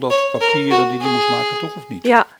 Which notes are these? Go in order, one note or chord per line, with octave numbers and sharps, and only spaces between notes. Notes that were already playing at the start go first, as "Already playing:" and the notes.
C#5
A#4
F#4
G#4